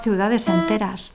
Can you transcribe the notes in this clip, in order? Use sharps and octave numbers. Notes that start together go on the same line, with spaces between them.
E4